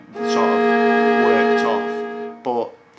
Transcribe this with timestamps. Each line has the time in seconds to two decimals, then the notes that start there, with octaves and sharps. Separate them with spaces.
0.17 A#3 G#4